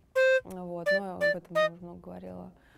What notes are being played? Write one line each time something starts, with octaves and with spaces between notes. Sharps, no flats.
C5
D5
D5
D#5